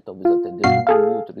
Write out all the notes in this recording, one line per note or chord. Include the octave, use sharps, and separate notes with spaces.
F4
G2 B2 F#4 F5 C7
G#4 A4 F5